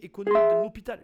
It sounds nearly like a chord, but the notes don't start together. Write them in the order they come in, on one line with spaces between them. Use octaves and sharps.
G#4 C6 E5